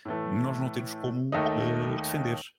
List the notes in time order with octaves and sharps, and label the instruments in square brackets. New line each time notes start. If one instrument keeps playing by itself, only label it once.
[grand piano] A2 E3 A3
D#2 D#3 A3 D#4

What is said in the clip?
nós não temos como uh, defender.